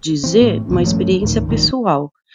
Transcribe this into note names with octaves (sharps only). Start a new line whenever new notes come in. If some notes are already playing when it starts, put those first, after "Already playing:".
E3 C4
A2
A#1 D#2 B2
G2 F3 A3 C#4
D2 A2 D#3
A#1 G2 A#2 D#3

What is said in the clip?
dizer uma experiência pessoal.